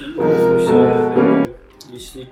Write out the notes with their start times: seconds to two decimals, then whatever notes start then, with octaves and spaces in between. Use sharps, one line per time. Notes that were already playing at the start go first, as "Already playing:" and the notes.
0.18 C3 F3 G#3 A#4
0.67 B2 G#3 B3 A4
1.15 E3 G3 A#3 C#4